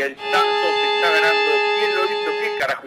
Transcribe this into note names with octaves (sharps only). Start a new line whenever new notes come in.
G#4 A5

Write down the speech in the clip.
el Santos está ganando. ¿Quién lo hizo? ¿Qué carajo